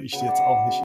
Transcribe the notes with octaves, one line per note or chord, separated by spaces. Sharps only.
C#3 F#3 B3 F#5
E5
D5 F#5
C#3 F#3 B3